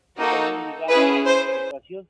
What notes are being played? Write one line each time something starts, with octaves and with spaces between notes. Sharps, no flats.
A#3 D#4 F#4 A4
C#4 E4 G#4 B4
C5